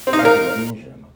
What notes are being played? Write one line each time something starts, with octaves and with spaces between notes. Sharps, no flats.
C4
D#4
F5
A#4